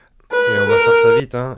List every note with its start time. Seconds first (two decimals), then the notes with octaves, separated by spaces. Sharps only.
0.32 B4
0.69 A#4